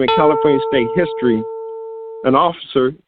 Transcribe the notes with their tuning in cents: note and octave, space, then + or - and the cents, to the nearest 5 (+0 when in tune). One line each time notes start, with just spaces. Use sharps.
A4 +30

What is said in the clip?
in California state history, an officer,